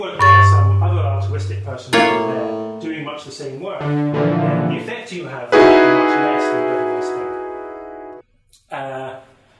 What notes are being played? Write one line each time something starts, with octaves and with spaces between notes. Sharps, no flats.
G2 C#6 A6
A2 A#3 F4 C#5
D3
A#2 D3 E3 F3
D#4 E4 F#4 G#4 B4